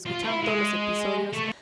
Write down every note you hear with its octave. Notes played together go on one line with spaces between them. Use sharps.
F4
E4
G#3
A3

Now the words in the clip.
escucharon todos los episodios.